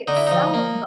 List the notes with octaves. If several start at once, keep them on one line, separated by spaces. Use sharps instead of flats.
D3 D#4
E4
F3 D#4
A#3